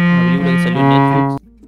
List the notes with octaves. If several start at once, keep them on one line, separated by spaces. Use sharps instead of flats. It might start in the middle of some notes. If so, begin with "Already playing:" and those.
Already playing: F3
F3
C#3